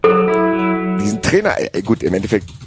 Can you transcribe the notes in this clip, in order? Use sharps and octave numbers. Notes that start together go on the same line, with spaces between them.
F#3 A4
E4
F#3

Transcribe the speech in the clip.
diesen Trainer, äh, gut, im Endeffekt,